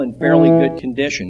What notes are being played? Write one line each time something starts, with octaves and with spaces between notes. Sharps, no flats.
E3